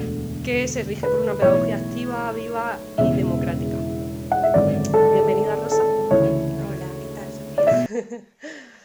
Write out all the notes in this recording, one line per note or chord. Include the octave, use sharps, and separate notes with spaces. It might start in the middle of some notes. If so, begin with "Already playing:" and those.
Already playing: E1 D2 D3
B4
B1 A2 E3 C#5
E1 E2 C#3 E3 E5
F#5
E5
G#1 F#2 D3 D5
A4
A4
D2 C#3 E3 C#5
D5
B2 E5